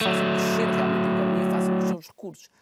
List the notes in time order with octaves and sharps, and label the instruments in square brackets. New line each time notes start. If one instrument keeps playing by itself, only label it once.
[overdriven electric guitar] F#3 A3